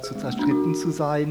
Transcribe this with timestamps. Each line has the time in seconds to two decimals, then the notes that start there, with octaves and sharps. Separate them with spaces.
0.03 G#4
0.15 G#3
0.27 A#3
0.39 D4
0.51 F#4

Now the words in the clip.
zu zerstritten zu sein,